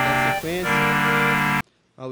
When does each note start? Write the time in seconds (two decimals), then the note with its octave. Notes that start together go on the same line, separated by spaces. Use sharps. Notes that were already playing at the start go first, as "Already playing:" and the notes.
Already playing: C3 A#3 D4 D5 G5
0.62 D3 G3 A#3 D4 A#4 D5
1.03 A#4 D5